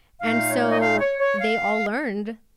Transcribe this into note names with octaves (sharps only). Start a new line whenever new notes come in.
A#2 A3 D#4 F5
C#5
D#5
F5
C#5
C#5
F5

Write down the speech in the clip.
And so they all learned